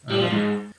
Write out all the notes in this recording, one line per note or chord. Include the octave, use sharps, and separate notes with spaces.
G3
F3
G#2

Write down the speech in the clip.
Um,